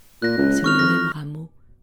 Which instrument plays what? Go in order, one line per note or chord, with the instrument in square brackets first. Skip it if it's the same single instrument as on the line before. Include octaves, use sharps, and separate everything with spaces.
[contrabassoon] A#2 [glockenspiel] F#6 A#6
[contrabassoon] C#2
[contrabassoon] G#1 [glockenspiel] C#6 F6 F7
[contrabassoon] F2 [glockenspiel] A#6